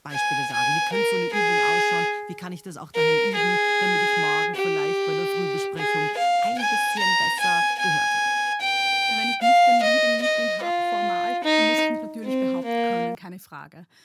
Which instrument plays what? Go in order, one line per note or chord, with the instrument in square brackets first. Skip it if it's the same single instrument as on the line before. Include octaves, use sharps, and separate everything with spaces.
[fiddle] G#5
G#5
A#4
G#4
A#4
G#4
G4
G#4
F5
G#5
A#5
G#5
G#5
G5
F5
D#5
D#5
F4
D#4
C4
A#3